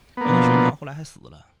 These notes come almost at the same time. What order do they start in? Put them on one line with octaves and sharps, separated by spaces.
B3 A#3 D4 B2 F3